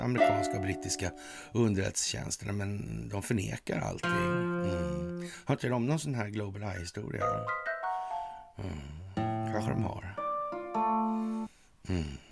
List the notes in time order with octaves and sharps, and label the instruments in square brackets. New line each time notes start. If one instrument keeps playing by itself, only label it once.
[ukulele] D4 F#4 E5 F5
[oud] F3 F4
[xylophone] F#6
B4 C5 D#5 F5 D#6
C6 D#6 F6 B6
E5 E6 F#6 G6 A#6
F#5 A#5 C#6 F#6
F5 A5
[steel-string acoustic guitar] A2
[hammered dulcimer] D5
F4
A3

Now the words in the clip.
amerikanska och brittiska underrättelsetjänsterna, men de förnekar allting. Mm. Har inte de någon sån här Global Eye-historia? Mm. Kanske de har. Mm.